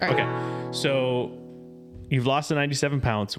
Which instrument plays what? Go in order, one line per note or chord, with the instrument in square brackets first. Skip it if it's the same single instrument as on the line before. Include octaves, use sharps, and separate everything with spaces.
[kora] B2 E3 C#4 A4